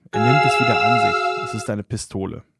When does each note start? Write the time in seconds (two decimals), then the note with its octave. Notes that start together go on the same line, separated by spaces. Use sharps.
0.13 F#4 G#4 F5 G#5 E6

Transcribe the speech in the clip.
Er nimmt es wieder an sich. Es ist eine Pistole.